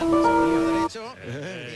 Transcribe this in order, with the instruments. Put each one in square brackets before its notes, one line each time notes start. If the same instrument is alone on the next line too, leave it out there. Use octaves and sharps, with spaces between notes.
[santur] E4
D5
A#4